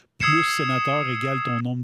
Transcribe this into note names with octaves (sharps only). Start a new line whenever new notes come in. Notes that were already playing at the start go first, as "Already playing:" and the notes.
D#6 E6 G#6 C7 C#7 E7